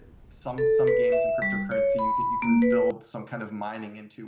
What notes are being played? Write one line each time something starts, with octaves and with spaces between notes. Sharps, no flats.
A4
B4
E5
G3
C#5
B5
A#3
B4